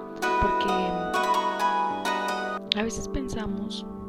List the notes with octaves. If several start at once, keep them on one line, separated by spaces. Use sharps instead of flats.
F#4 B4 D#5
D#5 F#5
F#4 B4 D#5 C#6
B5
A#5 C#6
G#5 B5
F#4 B4 D#5 F#5 A#5
D#5 F#5